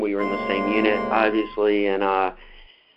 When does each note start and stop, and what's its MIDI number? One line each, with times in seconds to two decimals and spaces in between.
0.19 1.55 37
0.19 1.55 45
0.19 1.55 48
0.19 1.55 56
0.19 1.55 58
0.19 1.55 84